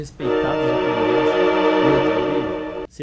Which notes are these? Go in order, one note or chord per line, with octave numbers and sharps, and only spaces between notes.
F#3 D#4 A#4 D5 A5